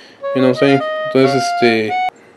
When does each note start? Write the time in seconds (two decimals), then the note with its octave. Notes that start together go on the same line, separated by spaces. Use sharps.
0.23 C#5
0.39 C#5
0.56 D#5
0.68 F5
0.80 D#5
1.24 C#5 F5
1.90 F#5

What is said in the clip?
Yo no sé. Entonces, este.